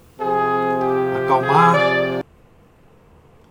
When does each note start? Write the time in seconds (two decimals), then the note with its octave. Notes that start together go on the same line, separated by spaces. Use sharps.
0.20 C3 F3 G#4
0.81 G4
1.41 G#4
1.73 D5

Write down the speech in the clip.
acalmar